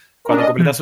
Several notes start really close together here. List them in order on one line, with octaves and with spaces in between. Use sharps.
A#4 D4 C#4 D#5